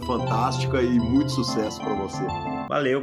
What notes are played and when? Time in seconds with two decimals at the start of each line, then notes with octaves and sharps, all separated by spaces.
0.02 E2 B5
0.18 C3 F3 G5
0.27 A5
0.34 E2
0.50 C3 F3
0.67 E2
0.83 C3 F3
0.99 E2 B5
1.16 C3 F3 B5
1.31 F2 C6
1.48 D3 A3 C4
1.63 F2 B5
1.80 D3 A3 C4 G5
1.96 F2
2.13 D3 A3 C4
2.29 F2 A5
2.45 D3 A3 C4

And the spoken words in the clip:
fantástica e muito sucesso para você. Valeu,